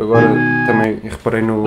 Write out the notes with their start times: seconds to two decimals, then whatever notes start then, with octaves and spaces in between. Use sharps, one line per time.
0.13 B2 D#3 G#5
0.34 G#5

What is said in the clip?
Agora também reparei no.